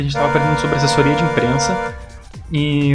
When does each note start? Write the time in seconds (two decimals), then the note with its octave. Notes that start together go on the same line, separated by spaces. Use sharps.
0.15 A#3 A#4 B4 D5 F5